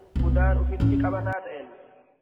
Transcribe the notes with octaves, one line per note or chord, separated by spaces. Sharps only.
C2 B3
A2 C#4